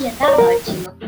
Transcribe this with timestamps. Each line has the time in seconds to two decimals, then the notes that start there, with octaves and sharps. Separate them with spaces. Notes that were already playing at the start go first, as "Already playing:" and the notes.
0.23 D5
0.28 C#5
0.33 D5
0.38 A#4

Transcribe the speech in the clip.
já estava ótimo.